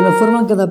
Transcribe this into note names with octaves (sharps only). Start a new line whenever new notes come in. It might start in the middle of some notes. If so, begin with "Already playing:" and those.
Already playing: A#4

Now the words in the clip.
lo forman cada